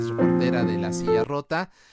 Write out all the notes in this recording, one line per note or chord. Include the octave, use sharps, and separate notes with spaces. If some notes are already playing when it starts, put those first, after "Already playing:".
Already playing: A#2
F3 C4
F3
A4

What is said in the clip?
es reportera de La Silla Rota